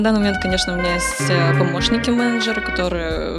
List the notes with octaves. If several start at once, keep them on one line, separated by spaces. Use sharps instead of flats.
F#5
C5
C#3 G4
A#3
F#4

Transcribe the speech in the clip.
данный момент, конечно, у меня есть э, помощники менеджера, которые